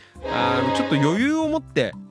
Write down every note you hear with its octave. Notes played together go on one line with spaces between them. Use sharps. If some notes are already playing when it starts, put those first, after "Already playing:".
C#4 D#4 G#4 B4 C5